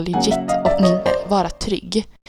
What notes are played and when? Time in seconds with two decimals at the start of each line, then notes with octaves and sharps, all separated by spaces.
0.13 C#3 F#3 A#3 F#5 G#5
0.31 E5 F#5
0.48 D#5 F5
0.66 D5 E5
0.83 C#5 D#5
1.06 C5 D5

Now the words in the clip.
legit och Mm. eh, vara trygg